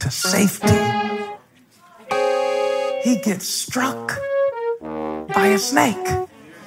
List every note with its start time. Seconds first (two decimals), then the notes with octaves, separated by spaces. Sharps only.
0.21 F#3 F6
0.63 G#3 A3 G#4
2.11 C4 G#4 C5 C#5 G5 C#6
3.78 A#2
4.16 C#5
4.52 A#4
4.82 D#2
5.30 G4
5.62 B3
5.91 F#4